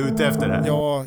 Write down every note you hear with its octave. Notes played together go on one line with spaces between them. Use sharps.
D#3 A3
A1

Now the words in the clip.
ute efter här? Ja,